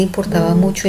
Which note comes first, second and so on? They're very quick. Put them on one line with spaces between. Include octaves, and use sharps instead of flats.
F3 G#3 D#3 A4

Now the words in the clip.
importaba mucho